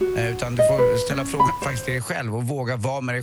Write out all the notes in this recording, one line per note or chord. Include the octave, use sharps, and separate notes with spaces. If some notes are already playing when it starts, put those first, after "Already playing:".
F#4
D#5
B4
C#4
B5
C5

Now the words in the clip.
Eh, utan du får ställa frågan faktiskt till dig själv och våga vara med dig